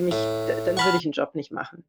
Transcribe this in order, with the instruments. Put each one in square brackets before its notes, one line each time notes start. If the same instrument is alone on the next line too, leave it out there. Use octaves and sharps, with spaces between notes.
[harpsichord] A2
[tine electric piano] F#5 B5 F6 [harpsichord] A5 C#6